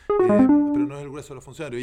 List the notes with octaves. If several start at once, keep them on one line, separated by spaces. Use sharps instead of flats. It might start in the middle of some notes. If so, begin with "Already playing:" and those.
G#4
F#4
G#3
C4
D4